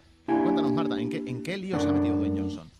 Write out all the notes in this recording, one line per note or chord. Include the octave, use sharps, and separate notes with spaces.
A#3 D4 E4 G4 F5 G#5
F#2 A3 D4 A#4 F#5